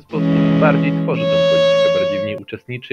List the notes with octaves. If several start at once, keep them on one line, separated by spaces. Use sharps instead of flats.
E3 G#3 C#4
C#5